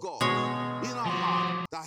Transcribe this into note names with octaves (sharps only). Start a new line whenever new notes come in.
B2 G#3 C#5
F3 F#4 C6 D6 D#6